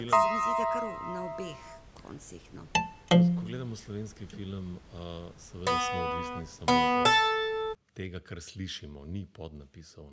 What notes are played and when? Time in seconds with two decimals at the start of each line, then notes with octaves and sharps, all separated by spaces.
0.13 E5 A#5 C6 D#6
2.75 A5
3.11 F3
5.67 B3
6.68 B3
7.05 A4